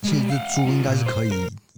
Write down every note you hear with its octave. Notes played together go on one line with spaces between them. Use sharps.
G3 G#3
F5 F#5
G3 F4
A#2
C5
A#4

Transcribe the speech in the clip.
其实这猪应该是可以